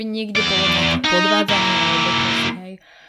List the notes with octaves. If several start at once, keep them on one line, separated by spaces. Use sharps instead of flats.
E2 D5
D#4
A#3 E4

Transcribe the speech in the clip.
niekde bolo nejaké podvádzanie alebo čosi, hej.